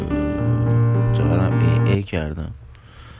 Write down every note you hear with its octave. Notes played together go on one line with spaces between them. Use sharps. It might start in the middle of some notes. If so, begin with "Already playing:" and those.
Already playing: G3
D4
A#2
A#2
G3
D4
A#2
A#2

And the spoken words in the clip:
چقدرم ای ای کردم.